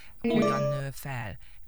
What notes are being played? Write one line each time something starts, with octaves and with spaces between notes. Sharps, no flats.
A#3
E4
G#3
D5